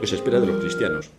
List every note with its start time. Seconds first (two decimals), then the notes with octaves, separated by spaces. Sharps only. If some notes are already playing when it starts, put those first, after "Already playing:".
Already playing: G#4
0.09 C4
0.26 G3
0.42 F3 A#4
0.60 F3
0.77 D#4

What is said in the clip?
que se espera de los cristianos.